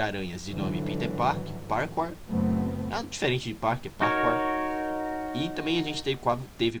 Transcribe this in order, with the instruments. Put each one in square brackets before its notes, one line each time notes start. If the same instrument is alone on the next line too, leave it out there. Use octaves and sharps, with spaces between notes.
[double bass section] G#1 D3 E3 F#3
F#1 A#2 F#3 A3 B3 C4
[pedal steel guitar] D#4 F#4 A#4 C#5